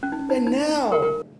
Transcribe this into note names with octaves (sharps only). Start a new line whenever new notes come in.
C#4
D#4
D#4
D#4
A#4
A#4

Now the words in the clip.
And now,